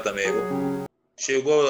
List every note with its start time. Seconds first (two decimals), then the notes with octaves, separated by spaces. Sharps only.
0.24 F#3 G#4
0.50 C#3 G4